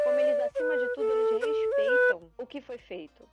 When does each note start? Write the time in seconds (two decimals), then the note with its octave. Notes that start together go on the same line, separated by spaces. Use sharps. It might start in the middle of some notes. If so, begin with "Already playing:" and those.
Already playing: D5
0.55 C#5
0.60 B4
0.98 A4
1.41 B4
1.44 A4
1.72 C#5
1.83 C#5
1.88 B4